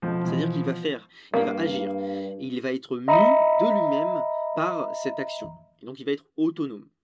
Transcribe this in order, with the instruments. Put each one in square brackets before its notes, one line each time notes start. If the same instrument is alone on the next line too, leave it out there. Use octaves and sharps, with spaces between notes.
[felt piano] F2 B2 [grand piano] F3
[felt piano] B2 E3
[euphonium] G2 [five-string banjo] A#3
[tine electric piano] D#5 E5 A#5 B5